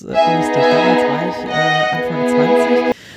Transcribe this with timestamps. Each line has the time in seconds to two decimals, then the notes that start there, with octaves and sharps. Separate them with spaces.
0.13 B3 D#4 G#4 E5 G#5
0.58 E5 G#5
1.48 D#5 F#5
1.93 B3 E4 G#4